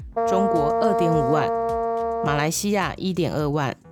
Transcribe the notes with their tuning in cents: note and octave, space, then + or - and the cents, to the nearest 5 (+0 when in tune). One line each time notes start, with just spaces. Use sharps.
A#3 -25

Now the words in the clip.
中国二点五万，马来西亚一点二万，